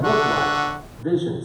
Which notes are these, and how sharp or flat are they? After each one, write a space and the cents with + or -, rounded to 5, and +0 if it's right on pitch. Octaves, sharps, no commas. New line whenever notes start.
D3 +0 F#5 +0 C#6 +0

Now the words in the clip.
look like? Vision,